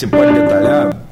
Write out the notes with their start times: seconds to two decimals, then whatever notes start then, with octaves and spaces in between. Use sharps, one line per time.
0.13 D4
0.30 D4
0.46 D4
0.64 D4